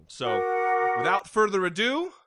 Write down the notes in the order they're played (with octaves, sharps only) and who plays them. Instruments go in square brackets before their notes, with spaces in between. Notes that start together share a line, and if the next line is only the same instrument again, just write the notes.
[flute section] F#4 A#4 F#5 D6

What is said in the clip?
So without further ado